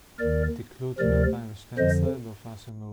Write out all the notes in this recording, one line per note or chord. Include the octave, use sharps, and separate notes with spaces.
D#2 D#3 A#4 D5
D2 C3 F3 A#4 D5
F2 D3 F3 C5 D#5